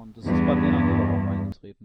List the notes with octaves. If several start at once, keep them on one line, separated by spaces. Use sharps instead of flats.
E2 G2